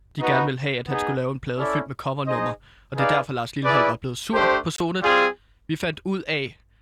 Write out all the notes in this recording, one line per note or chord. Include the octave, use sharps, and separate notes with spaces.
B3 D#4 F#4 B4
B3 D#4 G#4
C#4 E4 A4 D5
D#4 G#4 C5 D#5
D#4 G#4 B4 D5 F5
E4 G#4 B4 D5
A3 D4 G4 C5
G3 C4 F4 G#4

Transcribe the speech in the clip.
de gerne ville have, at han skulle lave en plade fyldt med covernummer, og det er derfor, Lars Lillehold var blevet sur på Sonet. Vi fandt ud af,